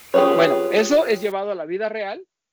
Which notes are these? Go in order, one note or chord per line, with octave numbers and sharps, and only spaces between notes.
F4 G4 G#4 B4 C#5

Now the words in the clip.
Bueno, eso es llevado a la vida real.